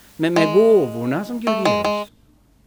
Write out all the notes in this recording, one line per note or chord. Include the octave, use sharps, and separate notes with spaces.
G#3
A3
G#3
G#3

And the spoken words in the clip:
men med gåvorna som Gud ger oss.